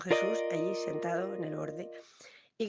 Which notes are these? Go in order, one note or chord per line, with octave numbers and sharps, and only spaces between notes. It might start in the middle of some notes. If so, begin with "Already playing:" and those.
F4 A#4 D5 D#5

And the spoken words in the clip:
Jesús allí sentado en el borde y